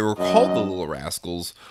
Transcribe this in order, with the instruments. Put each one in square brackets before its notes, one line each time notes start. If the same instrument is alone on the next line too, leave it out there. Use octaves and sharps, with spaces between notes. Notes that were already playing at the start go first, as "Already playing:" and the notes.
[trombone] F#2 [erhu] D#5